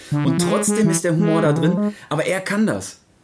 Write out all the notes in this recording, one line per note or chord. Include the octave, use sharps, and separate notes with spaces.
D3
E3
F3
G#3
G#3
E3
G#3
D3
E3
F3
G#3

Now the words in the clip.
und trotzdem ist der Humor da drin, aber er kann das.